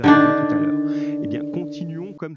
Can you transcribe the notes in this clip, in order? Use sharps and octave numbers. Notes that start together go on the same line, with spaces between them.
D3 D#3 D4